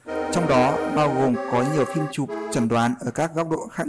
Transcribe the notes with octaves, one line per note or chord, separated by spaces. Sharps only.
E2 B3 C4 D#4 A#4 D#5
C4 G4 C#5
A3 E4 G#4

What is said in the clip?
trong đó bao gồm có nhiều phim chụp chẩn đoán ở các góc độ khác